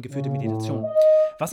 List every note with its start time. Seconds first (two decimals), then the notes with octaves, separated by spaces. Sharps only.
0.10 C#3
0.43 A2
0.84 D#5